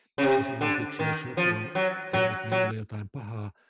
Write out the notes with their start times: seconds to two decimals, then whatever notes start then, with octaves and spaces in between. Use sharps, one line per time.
0.18 C#3
0.23 C3
0.61 D3
0.99 D#3
1.37 F3
1.75 F#3
2.13 F#3
2.52 F#3